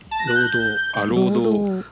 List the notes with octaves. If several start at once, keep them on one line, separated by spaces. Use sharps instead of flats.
A5
A#6
F#6
G6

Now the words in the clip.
労働。あ労働。